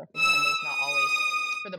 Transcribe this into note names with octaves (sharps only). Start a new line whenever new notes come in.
E6
D#6